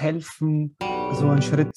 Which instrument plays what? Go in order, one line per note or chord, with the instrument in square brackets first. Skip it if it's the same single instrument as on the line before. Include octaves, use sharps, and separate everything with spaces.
[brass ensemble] B1 [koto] G3 [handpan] F#4
[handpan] A#2 B4 D5